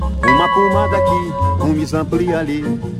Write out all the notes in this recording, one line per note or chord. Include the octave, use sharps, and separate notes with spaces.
C#5 B5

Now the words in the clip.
Uma pomada aqui, um mis amplia ali.